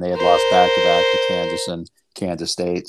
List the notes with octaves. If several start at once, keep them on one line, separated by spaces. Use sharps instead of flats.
A#4 C5